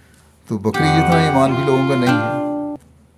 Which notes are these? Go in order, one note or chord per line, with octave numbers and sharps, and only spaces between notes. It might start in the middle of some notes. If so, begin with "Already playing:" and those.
F2 G4 F#5
G4
F4
D4 F5 G5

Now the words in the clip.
تو بکری جتنا ایمان بھی لوگوں کا نہیں ہے۔